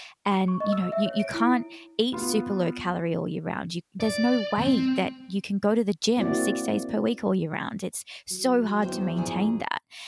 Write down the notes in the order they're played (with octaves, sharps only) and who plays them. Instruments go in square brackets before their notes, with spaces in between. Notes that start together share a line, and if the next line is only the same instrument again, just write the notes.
[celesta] C#6
D#5
E6
E5
C#5
D7
E4
[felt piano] B3 F4
[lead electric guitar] D5
C4
[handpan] A#3 C4 E4 F#4 D5
[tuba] F#3
[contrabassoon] E2 [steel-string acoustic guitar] C5 G5
[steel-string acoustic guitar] D2 G#2 G#4 [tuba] F3